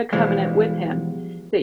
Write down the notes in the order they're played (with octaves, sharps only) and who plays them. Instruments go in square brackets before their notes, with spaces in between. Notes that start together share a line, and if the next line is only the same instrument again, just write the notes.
[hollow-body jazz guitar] B2 E3 F3 G3 G#3